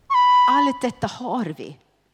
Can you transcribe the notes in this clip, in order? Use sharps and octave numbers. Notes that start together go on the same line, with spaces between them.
C#6
B5